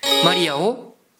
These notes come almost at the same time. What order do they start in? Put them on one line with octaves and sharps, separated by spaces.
C#4 A#4 C#5 G#4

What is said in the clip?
マリアを